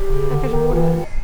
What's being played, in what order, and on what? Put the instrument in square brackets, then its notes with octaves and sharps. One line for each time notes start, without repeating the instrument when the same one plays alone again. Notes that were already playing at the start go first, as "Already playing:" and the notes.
Already playing: [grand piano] G4
[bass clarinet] C#3
D3
D#3
[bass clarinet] E3 [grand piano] F4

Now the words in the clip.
Jag kanske borde